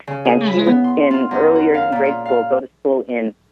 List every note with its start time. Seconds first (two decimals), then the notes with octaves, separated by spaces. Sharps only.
0.07 C#3
0.25 G#4
0.47 E4
0.66 B3
0.84 C6
1.11 F4
1.31 F#2
1.55 F#4
1.74 F5
1.92 A#2
2.05 F4
2.25 F5